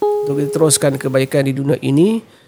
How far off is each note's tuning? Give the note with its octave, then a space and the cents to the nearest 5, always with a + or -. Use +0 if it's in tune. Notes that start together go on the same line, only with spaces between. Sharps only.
G#4 +0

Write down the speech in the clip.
untuk kita teruskan kebaikan di dunia ini